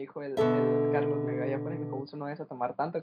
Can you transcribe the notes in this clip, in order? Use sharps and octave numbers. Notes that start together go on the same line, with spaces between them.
B2 D3 A4 E5